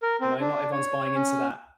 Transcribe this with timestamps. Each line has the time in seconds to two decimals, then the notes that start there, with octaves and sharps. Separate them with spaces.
0.02 A#4
0.21 C4
0.40 D4
0.72 C#5
1.15 C#4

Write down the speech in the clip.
You know, not everyone's buying into that.